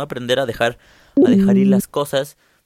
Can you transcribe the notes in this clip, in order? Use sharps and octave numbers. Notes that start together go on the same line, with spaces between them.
C#4
F#4
B3
G3